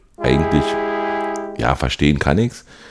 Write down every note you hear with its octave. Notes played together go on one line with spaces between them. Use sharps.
G#3 E4 G4 G#4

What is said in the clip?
eigentlich ja, verstehen kann ich's,